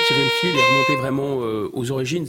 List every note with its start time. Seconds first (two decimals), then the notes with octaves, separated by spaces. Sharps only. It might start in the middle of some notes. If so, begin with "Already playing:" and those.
Already playing: A#4
0.56 C5